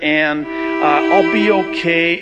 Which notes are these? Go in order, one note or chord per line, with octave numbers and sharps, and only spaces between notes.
E4 G4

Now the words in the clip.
and, uh, I'll be okay.